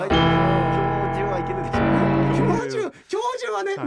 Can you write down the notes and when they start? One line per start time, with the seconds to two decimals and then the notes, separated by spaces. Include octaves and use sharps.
0.10 F1 E3 G7
1.73 F#1 C#3 G3 E4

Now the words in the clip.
大丈夫です、うん。今日中はいけるでしょん今日中今日中はね、はい。